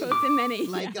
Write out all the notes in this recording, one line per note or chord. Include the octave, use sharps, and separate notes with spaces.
D6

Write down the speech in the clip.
Both and many. like yeah.